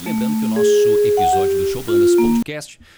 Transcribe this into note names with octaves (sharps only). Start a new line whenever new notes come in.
A3
G#4
F#5
G4
F4
A#3